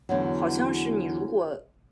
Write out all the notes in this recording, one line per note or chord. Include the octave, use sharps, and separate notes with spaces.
E2 D3 F#3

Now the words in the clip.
好像是你如果